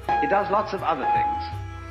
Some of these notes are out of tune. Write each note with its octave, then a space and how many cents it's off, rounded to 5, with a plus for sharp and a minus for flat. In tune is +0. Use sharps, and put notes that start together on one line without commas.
G#5 -20
G#5 +5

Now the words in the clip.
It does lots of other things.